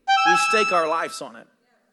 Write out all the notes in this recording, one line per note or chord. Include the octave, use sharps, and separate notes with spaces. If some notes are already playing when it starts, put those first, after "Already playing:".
G5
E6
G#5
E6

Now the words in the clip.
we stake our lives on it.